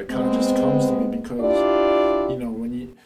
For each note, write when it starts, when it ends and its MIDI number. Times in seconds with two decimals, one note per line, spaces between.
0.11 1.27 56
0.11 1.27 59
0.11 1.27 60
1.40 2.32 62
1.40 2.32 64
1.40 2.32 65
1.40 2.32 67
1.40 2.32 74